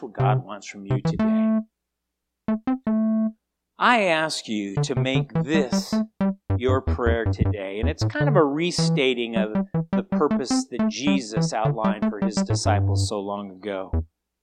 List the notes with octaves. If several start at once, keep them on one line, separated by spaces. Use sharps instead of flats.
C3
C3
E3
A3
A3
C4
A3
D3
C3
D3
E3
G3
G3
A3
G3
G2
G2
E2
E2
G2
G2
E2
A2
D3
E3
G3
G3
E3
G3
G3
A3
C4
A3
G3
E3
D3
G3
A3
G3
G3
A2
G2
E2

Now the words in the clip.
what God wants from you today. I ask you to make this your prayer today. And it's kind of a restating of the purpose that Jesus outlined for his disciples so long ago.